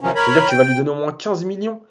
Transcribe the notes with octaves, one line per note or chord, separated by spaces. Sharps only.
C3 D#3 F3 F#3 C#4
A#4 C#5 B5
G5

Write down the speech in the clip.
C'est-à-dire que tu vas lui donner au moins 15 millions.